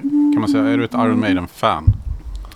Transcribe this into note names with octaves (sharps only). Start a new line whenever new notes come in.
C#4
D4
D4
C#4
B3
C#4